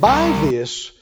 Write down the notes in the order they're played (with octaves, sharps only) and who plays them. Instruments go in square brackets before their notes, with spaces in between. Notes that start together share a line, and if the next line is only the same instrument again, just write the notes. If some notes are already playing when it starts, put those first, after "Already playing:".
[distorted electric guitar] C2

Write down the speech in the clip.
by this,